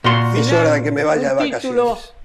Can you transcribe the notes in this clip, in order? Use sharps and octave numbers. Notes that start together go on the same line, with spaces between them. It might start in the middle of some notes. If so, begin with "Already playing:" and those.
A#2 F#4 C6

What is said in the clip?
Final es hora de que me vaya de Título,